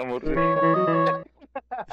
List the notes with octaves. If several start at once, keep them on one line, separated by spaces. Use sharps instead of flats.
D#3
E3 C#5
C#5
E3
F#3 D#5
E3
C#5